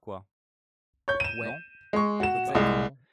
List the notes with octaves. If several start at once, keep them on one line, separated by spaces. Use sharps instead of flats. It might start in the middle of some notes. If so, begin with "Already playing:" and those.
C#5 G6
D#7 E7
G#3 C#6
F#4 E7
C2 G#3